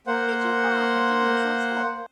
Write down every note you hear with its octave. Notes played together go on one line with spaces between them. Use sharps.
A#3 C5 F#5